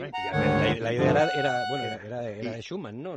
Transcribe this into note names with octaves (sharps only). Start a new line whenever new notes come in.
F#5 A#5
D2 G#2 D3 D#3 C#5 F#5
G2 B2 D3 F3
F#5 F#6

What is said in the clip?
la, idea era, bueno, era, de Schuman, ¿no?